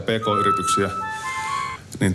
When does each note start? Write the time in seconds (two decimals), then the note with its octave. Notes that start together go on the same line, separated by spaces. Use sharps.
0.22 D#6
0.31 E6
1.01 A5
1.24 C6
1.47 C#6